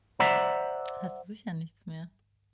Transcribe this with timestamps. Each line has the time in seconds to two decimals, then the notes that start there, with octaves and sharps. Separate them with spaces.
0.20 C5 D5 E5 F#5 A#5